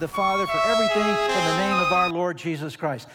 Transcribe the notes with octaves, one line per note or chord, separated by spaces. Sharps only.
C#6
E5
G#4
C4
D#6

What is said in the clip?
the Father for everything in the name of our Lord Jesus Christ.